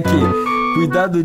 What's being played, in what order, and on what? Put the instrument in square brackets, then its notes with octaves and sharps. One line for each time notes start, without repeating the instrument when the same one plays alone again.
[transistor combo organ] F#2 [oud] F#3 D#4 [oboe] B4
[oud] B3 A4 [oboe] D#6
[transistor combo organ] C#6 [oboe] D6
[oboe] F#4